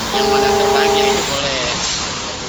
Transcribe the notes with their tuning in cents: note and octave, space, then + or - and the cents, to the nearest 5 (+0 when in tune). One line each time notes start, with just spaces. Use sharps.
A3 -40 G4 +45